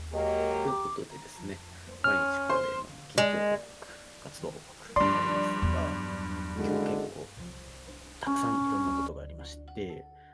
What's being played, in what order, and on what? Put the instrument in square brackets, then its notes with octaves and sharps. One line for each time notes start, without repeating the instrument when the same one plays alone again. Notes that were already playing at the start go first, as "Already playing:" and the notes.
[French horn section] F#3 G#3 A#3 [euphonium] G4 [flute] D#5
[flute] D6
[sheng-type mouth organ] C#4 [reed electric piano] F6
[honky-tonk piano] C5 C6
[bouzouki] G#3
[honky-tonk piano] G2 D5 [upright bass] F3 [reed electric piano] C6
[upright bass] E2 F#3
[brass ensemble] F#1 D3 G#3
[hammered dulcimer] C#4